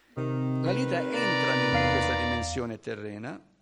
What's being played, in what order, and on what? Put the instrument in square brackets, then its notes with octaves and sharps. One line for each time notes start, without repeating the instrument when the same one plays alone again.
[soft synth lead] C3 [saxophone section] D#3
[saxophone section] D#3 B4
[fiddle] D5 A#5
[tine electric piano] E2 F5 C7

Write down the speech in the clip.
La Lita entra in questa dimensione terrena